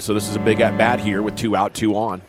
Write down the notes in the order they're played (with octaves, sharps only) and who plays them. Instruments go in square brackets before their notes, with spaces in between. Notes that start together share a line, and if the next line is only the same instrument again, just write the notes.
[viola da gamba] G#2 D3 F#3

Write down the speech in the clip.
So this is a big at bat here with two out, two on.